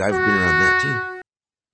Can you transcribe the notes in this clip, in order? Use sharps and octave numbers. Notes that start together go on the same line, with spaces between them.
F#4